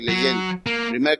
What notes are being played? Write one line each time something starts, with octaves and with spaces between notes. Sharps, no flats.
F#3
A#3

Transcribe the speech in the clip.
leyendo. 1